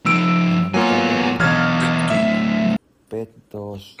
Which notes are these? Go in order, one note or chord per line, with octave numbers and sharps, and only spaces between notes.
F3 D#4 E6 D7
F#3 A#3 B3 F4 G#5
B1 E2 D#5 F6 G#6
A2 F#3 E5